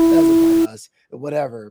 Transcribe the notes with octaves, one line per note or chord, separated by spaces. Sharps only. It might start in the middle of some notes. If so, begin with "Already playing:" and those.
Already playing: E4